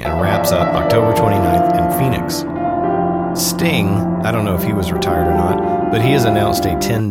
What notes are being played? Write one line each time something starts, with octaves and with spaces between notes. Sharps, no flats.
F3 E5
E2 D5
E5
E2 D5
D3 E5
F3 D5
A#4
E2 A4
E2 F4
D3 E4
F4
F3
E2
E2
D3
E3
F1
F4
F1
F2 G4
E3
F1
F1
F2
E3
F1 E4
F1
F2
G3
D2
D2
G4
D3 F4
G4
G3
A4
D2 G4
D2 F4
D3 F4
G3 E4
D2 F4
D2
D3
G3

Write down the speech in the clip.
and wraps up October 29th in Phoenix. Sting, I don't know if he was retired or not, but he has announced a 10